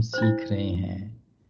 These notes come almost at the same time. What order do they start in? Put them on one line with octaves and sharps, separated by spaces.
C5 D4 E4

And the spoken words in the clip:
सीख रहे हैं